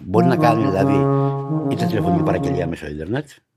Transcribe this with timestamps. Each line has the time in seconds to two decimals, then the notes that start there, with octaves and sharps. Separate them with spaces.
0.14 F3
0.36 D#3
0.59 C#3
0.77 C#3
1.48 D#3
1.63 C#3
1.77 F3
1.92 D#3
2.04 F3
2.16 D#3
2.38 C#3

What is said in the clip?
Μπορεί να κάνει δηλαδή είτε τηλεφωνική παραγγελία μέσω ίντερνετ,